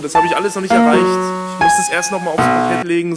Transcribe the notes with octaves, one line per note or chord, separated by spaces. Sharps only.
A5
A#3
F#3
G#5
B1